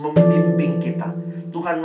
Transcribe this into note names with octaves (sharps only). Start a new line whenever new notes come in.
E3 F3 A4 D5